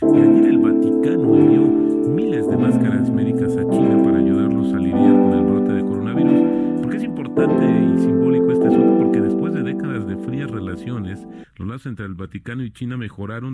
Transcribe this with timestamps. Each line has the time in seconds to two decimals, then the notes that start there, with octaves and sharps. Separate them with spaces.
0.02 D3 A3 C4 E4
1.24 D3 A3 E4 G4
2.47 B2 A3 C4
3.69 G3 C4 E4
4.91 G3 B3 D4 G4
6.14 E3 B3 D4
7.36 F3 A3 C4 G4
8.60 G3 B3 E4 G4